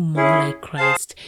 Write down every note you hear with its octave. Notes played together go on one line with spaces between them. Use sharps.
C#4 E4 G#4
G#4 C5 F5 A5